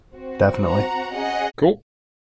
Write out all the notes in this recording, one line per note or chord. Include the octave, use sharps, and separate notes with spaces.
C4 F#4
F#5 A#5
C#4 G#4 D#5 F#5